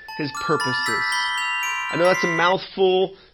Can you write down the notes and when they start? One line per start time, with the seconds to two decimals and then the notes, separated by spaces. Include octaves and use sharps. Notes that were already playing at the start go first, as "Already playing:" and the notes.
Already playing: A6
0.08 A5
0.35 D6 F6
0.60 B5 A6
0.86 E6 G6 B6
1.12 B5 G7
1.38 E6 G6 F7
1.63 C6 D7
1.89 F6
2.05 B6
2.14 C6 C7